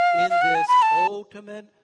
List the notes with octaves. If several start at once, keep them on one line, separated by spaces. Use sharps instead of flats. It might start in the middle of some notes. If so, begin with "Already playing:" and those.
Already playing: F5
F5
F#5
G#5
B5
A5